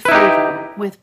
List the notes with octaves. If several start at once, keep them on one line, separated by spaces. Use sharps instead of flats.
D#4 E4 G4 B4